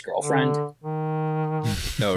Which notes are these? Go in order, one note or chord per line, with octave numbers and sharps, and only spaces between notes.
D3
D#3